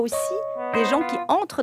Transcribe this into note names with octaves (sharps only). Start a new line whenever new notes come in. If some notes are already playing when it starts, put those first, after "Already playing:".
C#5 D#5 C#6
B3
D#4 C5
F4